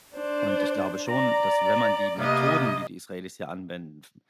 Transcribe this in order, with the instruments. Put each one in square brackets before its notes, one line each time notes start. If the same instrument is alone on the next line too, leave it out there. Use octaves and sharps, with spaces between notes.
[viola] D4 C5
[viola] D5 [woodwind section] A#5
[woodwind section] C3 A#3 B3 [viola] D#5